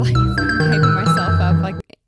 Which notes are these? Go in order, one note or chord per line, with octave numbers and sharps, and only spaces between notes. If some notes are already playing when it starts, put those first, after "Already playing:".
Already playing: B2
C2 E6
G2 G6
G6
D#3 G6
F#6
A2 E6
E3 E6
G6
F#2
E3